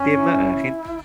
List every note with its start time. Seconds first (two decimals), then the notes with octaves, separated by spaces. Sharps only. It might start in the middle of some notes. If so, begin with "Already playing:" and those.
Already playing: C#4
0.15 E4